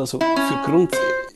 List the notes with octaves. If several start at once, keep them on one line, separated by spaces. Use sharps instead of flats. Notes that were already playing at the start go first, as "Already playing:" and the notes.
E4
C#4
C5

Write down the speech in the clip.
Also für Grund, äh,